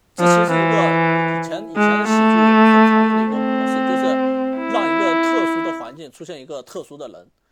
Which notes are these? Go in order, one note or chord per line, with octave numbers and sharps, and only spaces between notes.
F3
E3
G#3
A3
C4
E4